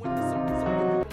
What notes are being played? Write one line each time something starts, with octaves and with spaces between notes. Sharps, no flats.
C3 F4
D#4
C3 F4
D#4
F#3 F#4
F#3